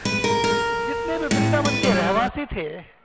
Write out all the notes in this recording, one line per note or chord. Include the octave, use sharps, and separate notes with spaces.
B4
A#4
A#4
A2
B4
G3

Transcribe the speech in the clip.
जितने भी वृंदावन के रहवासी थे